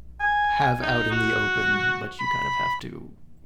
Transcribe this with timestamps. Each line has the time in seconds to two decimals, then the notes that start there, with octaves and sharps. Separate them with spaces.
0.20 G#5
0.82 D#4
1.11 F#4
2.19 B5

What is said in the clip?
have out in the open, but you kind of have to,